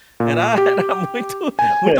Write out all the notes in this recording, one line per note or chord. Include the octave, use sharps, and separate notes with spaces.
A#2
G4
G#5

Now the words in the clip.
Era, era muito, muito É.